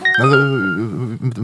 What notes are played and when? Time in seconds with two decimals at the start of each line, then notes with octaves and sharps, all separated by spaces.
0.05 A#6
0.15 G6
0.24 D#6
0.33 F6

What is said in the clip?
Ja, det